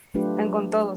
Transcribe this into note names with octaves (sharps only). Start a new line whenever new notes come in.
F#3 A3 D4 F4 G4 B4